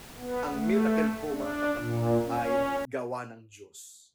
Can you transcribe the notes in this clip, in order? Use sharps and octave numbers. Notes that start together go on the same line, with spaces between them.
B3
A3
D4
A#2
C#4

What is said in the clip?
ang miracle po mga kapatid ay gawa ng Diyos.